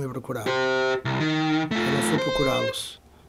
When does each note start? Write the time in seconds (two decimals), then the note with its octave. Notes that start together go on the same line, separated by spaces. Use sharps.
0.47 G4 C5
1.05 C2
1.20 D#3
1.71 A3 F4
2.18 C5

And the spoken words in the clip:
me procurar. Eu não fui procurá-los,